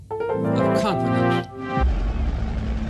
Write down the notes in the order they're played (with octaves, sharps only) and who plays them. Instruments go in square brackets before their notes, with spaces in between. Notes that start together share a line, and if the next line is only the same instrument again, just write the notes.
[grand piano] A4
A#4
[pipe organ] A2 E3 G3 C4 [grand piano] A4 C5
[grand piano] A#4 D5
C5 E5
C5 E5
[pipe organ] A#2 F3 C4 G4 [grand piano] E5 G5
[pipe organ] C4 G4